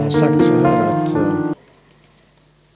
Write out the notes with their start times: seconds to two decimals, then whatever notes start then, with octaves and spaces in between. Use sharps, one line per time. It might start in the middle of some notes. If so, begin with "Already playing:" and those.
Already playing: D3
0.14 D#3 A#3
0.34 D#3
0.39 F3 A#3
0.65 F4
0.90 D#3
1.15 D4